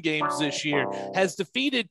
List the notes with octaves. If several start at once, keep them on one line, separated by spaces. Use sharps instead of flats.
F#3 D4 E4
C2 G2